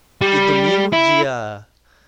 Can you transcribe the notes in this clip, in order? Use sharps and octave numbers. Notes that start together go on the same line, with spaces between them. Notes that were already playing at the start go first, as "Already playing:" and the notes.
G3
E4